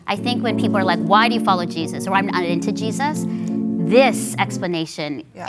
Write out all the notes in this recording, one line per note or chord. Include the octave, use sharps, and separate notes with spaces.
A2 F#3 A3 C#4 E4
A2 F#3 A3 C#4 E4
A3 D4 F4
A3 D4 F4
A#2 F#3 A#3
A#2 F#3 A#3
F3 G#3 C#4
F3 G#3 C#4
A#2 F3 A3 C4
A#2 F3 A3 C4
A3 C#4 F4
A3 C#4 F4
B2 G#3 C4
B2 G#3 C4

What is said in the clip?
I think when people are like, why do you follow Jesus? Or I'm not into Jesus, this explanation yeah.